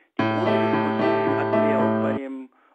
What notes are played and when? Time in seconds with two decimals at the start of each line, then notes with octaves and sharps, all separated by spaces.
0.19 A2
0.46 A3 G4 E5
0.73 A2
0.99 A3 G4 E5
1.27 A2
1.53 A3 G4 E5
1.79 A2